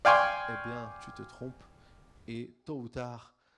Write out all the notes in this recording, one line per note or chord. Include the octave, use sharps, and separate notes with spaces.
D5 F5 G5 G#5 C6 C#6